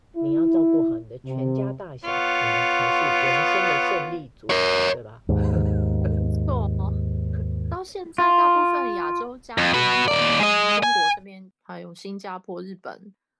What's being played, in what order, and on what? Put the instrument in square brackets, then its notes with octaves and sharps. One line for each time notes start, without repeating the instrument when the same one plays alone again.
[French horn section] E4
C3
[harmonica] B3 F4 C#5
[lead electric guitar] A#4 C#5
[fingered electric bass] D#2 G#2
[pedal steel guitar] F4
[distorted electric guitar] F2
F#4 B4
D#2 D5
G#3 D#5
G#5